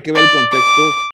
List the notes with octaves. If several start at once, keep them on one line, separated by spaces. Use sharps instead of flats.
D5
D6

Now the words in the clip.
que ver el contexto.